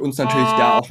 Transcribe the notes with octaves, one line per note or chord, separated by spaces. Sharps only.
A3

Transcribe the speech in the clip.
uns natürlich da auch